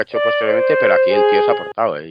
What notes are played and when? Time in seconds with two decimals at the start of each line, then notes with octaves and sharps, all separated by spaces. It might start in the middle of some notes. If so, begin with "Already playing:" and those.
0.14 D5
0.46 C5
1.11 G#4